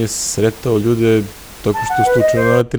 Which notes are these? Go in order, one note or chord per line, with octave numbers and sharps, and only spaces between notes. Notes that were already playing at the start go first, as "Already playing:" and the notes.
A5
F#5
B4
D#5
C5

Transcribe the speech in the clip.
je sretao ljude tako što slučajno donati